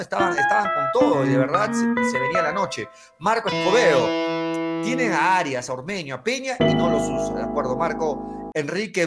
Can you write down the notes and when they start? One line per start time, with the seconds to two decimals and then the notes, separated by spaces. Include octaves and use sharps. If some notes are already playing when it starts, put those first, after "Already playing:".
0.20 F4
0.38 G#5
0.65 E5
1.01 D4
1.13 C#3
1.54 D#6
1.67 A#3
1.97 B4
2.15 B4
2.35 E5
2.48 C5
3.49 E4 B4
6.60 G#1 A#3 E5 B6 F#7